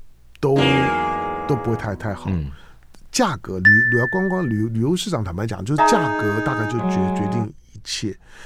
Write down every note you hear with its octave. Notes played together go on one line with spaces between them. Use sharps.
E2 F#3 G#3 A#3 D#4
A6
D#4 G#4 D#5 E5 A#5
F#3 G#3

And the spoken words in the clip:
都都不会太太好。嗯、价格旅旅游观光旅旅游市场，坦白讲，就是价格大概就决决定一切。